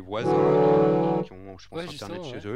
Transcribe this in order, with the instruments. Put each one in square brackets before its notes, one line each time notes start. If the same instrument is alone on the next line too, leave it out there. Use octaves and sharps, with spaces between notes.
[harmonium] D3 E3 F#3